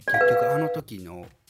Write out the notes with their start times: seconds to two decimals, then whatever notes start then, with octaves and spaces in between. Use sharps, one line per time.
0.08 D5
0.14 F5
0.21 B4